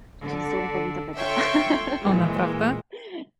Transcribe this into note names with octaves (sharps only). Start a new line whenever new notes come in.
D3
F4 A4 C#5 E5 G5 C6
A#2 E3 G#3